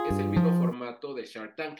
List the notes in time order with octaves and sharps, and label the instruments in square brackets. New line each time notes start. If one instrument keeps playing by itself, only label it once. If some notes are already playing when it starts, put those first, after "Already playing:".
Already playing: [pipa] F4 G#4
[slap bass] G2
F3